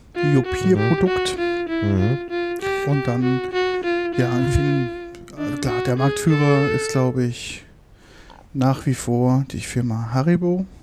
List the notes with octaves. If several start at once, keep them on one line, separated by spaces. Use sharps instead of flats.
F4
F#4
G4
F#4
F4
E4
F4
F4
G4
G4
F#4
F#4
F4
F4
D4
F#4
G#4
A4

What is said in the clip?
Hiopir-Produkt. Mhm. Und dann, ja, in vielen, also klar, der Marktführer ist, glaube ich, nach wie vor die Firma Haribo.